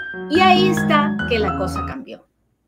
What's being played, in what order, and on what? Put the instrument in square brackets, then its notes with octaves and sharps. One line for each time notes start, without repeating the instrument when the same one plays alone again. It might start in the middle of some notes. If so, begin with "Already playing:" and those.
Already playing: [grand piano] G6
F#3
G#2 G#6
D#3
G#2 G#6
F#3
E2 F#6
C#3
E6
E2
D#6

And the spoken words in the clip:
Y ahí está que la cosa cambió.